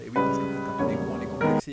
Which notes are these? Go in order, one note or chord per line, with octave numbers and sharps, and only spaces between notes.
C#2 C#3 G3 B4
E1 E2 C#3 G3 A#3 C#5
D#3 G#3 B3 A#4